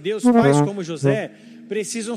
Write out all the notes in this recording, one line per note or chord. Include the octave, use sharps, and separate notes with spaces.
B3
A#3
C#3
D3
C#3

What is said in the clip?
Deus, pais como José, precisam